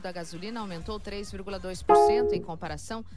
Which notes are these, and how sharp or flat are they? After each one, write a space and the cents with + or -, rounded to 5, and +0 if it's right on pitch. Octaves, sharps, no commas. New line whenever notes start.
F4 -15 G#4 +0